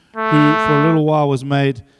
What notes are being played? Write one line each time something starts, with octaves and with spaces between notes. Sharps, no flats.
A3